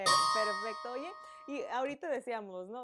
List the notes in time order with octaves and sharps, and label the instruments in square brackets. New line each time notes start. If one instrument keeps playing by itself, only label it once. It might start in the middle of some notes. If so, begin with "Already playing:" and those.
[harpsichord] D#5 A#5 C6 C#6